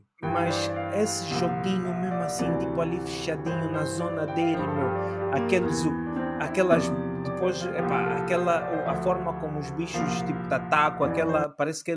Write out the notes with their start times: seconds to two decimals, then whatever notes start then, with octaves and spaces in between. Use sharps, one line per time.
0.23 G2 E3 G5
0.36 F5
0.45 C5
0.50 D5
0.62 D5
0.76 F5
1.03 F5
1.30 C2 A#2 F3
1.85 E5
2.11 D5
2.39 D2 C3 E3 D5
3.46 G2 E3 C5
3.74 C5
4.00 D5
4.28 G5
4.41 F5
4.54 F3 C5
4.59 G2
4.68 A4
4.76 F4
4.81 G4
4.95 D5
5.08 D5
5.21 G4
5.35 A#3
5.63 E2 E3
6.06 D4
6.16 C4
6.44 E4
6.70 E2 C3 F3 D5
7.25 D5
7.42 C5
7.61 F4
7.78 C2 A#2 F3 G4
7.92 F4
8.06 A4
8.32 C5
8.46 C5
8.59 D5
8.73 C5
8.86 D2 D3 F3 E5
9.94 C2 A#2 F3 F5
11.02 F2 E3 D5
11.29 C5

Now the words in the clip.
Mas esse joguinho mesmo assim, tipo ali fechadinho na zona dele, meu, aqueles aquelas depois epá, aquela a forma como os bichos tipo te atacam aquela parece que